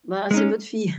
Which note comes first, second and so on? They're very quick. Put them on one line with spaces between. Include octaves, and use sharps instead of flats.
G#3 D#4 C#4